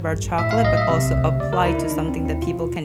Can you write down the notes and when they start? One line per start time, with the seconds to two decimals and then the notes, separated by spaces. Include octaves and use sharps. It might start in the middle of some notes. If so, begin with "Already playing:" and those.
Already playing: G2
0.13 A1
0.38 A2 E5
0.51 F5
0.64 B1 D#5
0.77 E5
0.89 C3 E5
1.15 D2
1.40 C#3 D5
1.53 A#4
1.65 D2 E4
1.79 D#4
1.91 D#3 D4
2.08 C4
2.17 D#2
2.25 E4
2.42 B2 F4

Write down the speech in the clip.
bar chocolate, but also apply to something that people can